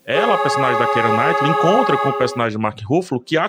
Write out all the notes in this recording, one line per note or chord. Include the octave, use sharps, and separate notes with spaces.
G#4 C#5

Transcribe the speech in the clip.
Ela, a personagem da Keira Knightley, encontra com o personagem de Mark Ruffalo, que a